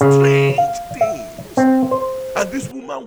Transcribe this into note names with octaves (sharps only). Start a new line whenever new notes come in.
C#3
F5
E5
C4
C5